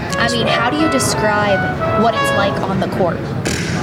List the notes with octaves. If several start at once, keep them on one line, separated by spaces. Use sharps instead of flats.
C#5
G#3 B3 F#4 D5
E5
A5
F#5
A3 C#4 E4 E5
C#5